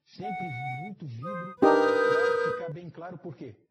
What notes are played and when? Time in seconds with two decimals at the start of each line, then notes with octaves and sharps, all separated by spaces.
0.22 F#5
1.23 C5 D#6
1.62 D4 D#4 G4 A#4 B4 D#6 G6